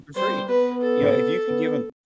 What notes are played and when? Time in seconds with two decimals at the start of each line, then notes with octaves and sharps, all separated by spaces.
0.16 G3 C5
0.48 B3 B4
0.81 A4
1.47 B3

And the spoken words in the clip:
for free. You know, if you could give them